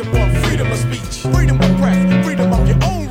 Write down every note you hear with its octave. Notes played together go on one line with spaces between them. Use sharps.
B2
C3
F#3
F#3
C3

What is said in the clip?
country was based upon freedom of speech, freedom of press, freedom of your own